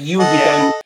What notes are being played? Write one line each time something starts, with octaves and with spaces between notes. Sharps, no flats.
A4 D#5 F#5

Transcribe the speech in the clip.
you would be Yeah. going